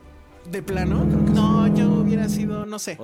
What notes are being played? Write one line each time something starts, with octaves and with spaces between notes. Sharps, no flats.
G#1 D2 E3 G#3